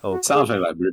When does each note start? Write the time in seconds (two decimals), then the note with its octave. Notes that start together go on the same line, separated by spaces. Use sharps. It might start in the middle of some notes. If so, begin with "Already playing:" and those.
0.09 F#4
0.32 G#4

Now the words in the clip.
Okay. Sounds like